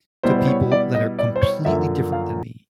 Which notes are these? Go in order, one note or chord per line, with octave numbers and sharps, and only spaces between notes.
B2 G3 B3 E4 C5
C5
C#5
D5
D#5
D5
C5
C#5
F#2 D3 F3 A#3 E5
F5